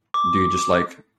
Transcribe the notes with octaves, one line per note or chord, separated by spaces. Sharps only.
D6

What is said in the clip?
do you just like